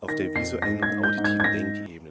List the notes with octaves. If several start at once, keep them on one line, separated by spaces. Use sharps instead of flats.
D#3 A#6
F2 C7
G#2 A#6
G#6
G#2
G6
G#2
G#6
G#6
G#2 A#6